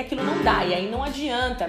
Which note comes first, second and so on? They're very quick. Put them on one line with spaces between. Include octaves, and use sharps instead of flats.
D3 G3 G#3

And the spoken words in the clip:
aquilo não dá. E aí não adianta,